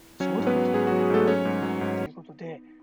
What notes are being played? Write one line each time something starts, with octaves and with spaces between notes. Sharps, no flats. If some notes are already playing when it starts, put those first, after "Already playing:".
F#3 C#4 C#5
G#2
B3 B4
F#3
G#2 G#4
F#4
F#3
G#4
G#2 A3 A4
F#3 C#4 C#5
G#2
F#3
G#2